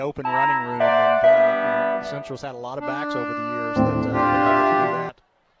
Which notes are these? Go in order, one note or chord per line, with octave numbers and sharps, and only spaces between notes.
E4 A5 A#5
C5 D5 E5 F#5
G3 B3 D4 E5
D4
D#2 A2 C4
D4 F4 G4
E5
E3